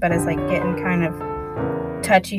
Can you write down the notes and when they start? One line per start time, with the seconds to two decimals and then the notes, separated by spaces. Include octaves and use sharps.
0.10 F2 D3 F3 G4
0.37 C#5
0.49 C5
0.61 B4
0.72 A#4
0.83 A4
1.21 A4
1.56 E2 C#3 E3 A#4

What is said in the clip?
but is like getting kind of touchy